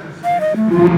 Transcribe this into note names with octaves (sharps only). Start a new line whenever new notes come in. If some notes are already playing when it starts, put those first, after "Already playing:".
F5
D#5
A3
F4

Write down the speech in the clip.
del silencio tuvo un